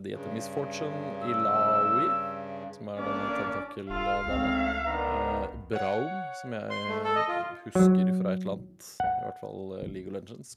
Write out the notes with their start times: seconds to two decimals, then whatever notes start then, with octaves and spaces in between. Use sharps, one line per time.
0.12 G2 C#3
1.22 E6
2.98 A1 A#3 C#4 D4 D5
3.90 D#1 F4 A4 F5
4.26 C#2 G#2 A3 C4 C#4
4.86 D#3 B3 D4 A#5
5.73 C#5 F#5
6.70 C6
6.88 A3
7.04 A4
7.15 D#5
7.28 F4
7.75 F#3
9.00 F#5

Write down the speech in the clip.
de heter Miss Fortune Ilawi, som er denne tentakeldama. Uh, Braum, som jeg husker fra et eller annet, i hvert fall League of Legends.